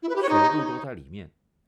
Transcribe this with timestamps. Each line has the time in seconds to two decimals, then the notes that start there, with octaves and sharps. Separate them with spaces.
0.02 E4
0.09 B4
0.15 G4
0.22 C#5
0.29 D#4